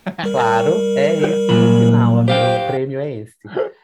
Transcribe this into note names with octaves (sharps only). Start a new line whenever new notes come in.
G3 A#4
A#2 F#3 B5
G4 C5 F5 G5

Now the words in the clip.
Claro, é esse o final, o prêmio é esse.